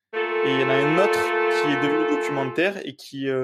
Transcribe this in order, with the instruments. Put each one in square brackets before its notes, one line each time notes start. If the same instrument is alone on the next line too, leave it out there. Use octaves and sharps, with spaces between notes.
[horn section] A3 A#3 F4 A4 G#5